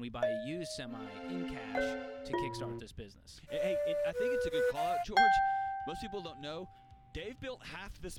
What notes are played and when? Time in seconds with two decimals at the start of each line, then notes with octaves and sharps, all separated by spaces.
0.23 D#5
0.84 C4 A4 F5
1.75 C#5 F#5
2.33 A#2 F4
3.49 D5
4.14 B4
4.51 B4
4.76 F5
5.17 G5 G6